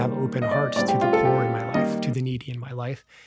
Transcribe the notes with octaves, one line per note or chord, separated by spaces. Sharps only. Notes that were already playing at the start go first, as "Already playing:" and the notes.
Already playing: D#3 G3 A#3 C5
D#5
D5
A2 G3 C4 D5
G4
F4
A4
G4
D#3 G3 A#3 D#5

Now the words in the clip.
have open hearts to the poor in my life, to the needy in my life.